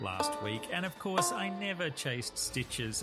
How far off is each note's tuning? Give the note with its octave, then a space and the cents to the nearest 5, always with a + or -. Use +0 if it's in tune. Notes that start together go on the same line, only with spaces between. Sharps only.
D4 +5
F4 +10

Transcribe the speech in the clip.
last week, and of course, I never chased Stitches